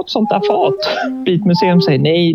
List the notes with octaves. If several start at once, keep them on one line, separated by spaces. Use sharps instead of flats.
G#5
G#4
G4
D#5
C4
G#3
A5
G4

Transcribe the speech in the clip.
ett sånt där fat. Spritmuseum säger nej,